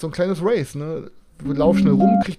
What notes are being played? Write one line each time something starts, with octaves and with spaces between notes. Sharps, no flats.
C#4
G3
C4
F5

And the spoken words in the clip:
so ein kleines Race, ne? Lauf schnell rum, krieg